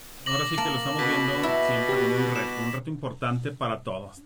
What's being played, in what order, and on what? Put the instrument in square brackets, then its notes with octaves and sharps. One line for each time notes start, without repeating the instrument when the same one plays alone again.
[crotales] D6 A#6 F#7
[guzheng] A#3 [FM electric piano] A5
[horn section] B2 [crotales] B6
[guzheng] E4
[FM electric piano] G4
[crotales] E7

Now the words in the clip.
ahora sí que lo estamos viendo siempre como un reto, un reto importante para todos,